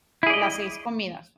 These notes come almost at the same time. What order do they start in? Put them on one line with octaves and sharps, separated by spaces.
E4 G#4 D5 D#5